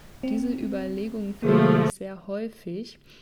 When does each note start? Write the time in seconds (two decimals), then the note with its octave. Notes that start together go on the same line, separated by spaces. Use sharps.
0.23 C4
1.42 C3 D#3 F3 F#3 A3 A#3 G#4